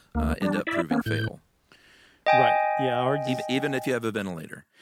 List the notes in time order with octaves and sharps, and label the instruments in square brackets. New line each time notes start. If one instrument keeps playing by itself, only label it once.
[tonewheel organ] D2 A#3
G3 D4
E4 D5 E5
A#3 B3 C#4
A2 G6
[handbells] D#5 G5 G#5